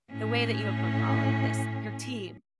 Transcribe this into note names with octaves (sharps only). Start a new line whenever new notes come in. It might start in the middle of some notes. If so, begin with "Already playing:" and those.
A2 C#4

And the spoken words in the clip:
the way that you approach all of this, your team